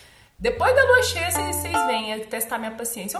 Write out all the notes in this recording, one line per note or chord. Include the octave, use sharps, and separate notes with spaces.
G#1
F2
D4
A4 F5